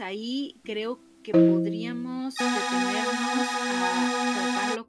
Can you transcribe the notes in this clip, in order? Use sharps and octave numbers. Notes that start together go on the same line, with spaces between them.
F3 E4 C5
B3 G#5 D#6 A#6